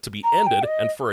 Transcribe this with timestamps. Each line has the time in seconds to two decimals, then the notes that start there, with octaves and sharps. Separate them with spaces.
0.23 A#5
0.46 G5
0.62 D5
0.67 D#5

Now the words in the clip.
to be ended and for